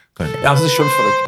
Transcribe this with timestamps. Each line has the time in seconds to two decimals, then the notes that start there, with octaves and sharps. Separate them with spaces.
0.22 A4
0.51 B4
0.81 C5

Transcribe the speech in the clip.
können. Ja, das ist schon verrückt.